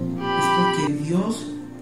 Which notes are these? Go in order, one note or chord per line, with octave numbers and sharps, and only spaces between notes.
G4 B5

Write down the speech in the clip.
es porque Dios